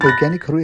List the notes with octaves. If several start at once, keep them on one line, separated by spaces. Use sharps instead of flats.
B5 F#6 A6 A#6